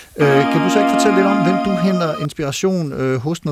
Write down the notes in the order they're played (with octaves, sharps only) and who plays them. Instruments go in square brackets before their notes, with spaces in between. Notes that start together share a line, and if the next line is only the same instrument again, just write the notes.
[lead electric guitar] A#3 A#4 [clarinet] C#4 [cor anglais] F4 [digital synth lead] D#5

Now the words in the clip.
øh, kan du så ikke fortælle lidt om, hvem du henter inspiration øh, hos, når